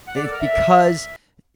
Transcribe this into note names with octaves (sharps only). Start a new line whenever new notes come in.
F#5
D5
A4
A#4
E5